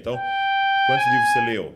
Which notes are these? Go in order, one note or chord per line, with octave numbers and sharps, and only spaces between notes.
G5
G#5